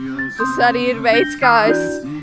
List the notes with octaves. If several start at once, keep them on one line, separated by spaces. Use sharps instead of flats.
A6
C6 D#6 G6
D4 G6 A#6 G7
B5 D#6 F6 G#6 C7
D4 E4 F#4 D5 G6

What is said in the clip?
tas arī ir veids, kā es